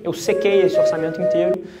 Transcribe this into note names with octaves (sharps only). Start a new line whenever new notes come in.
C#5
C#5
D#5
B4
D#5